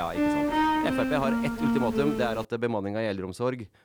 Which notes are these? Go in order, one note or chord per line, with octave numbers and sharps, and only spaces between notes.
D4
D#4
C4
A#3
A#3
A3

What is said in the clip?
Ja, ikke sant. Frp har ett ultimatum. Det er at bemanninga i eldreomsorg